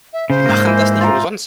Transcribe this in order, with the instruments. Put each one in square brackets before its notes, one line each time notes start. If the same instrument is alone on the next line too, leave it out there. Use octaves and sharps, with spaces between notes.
[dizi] E5
[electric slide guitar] C#3 [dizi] C5
[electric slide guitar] G#2 A#3
[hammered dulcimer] E3
F4 A#5